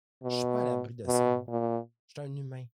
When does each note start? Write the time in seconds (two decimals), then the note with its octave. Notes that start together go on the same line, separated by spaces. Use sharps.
0.23 B2
1.07 B2
1.49 A#2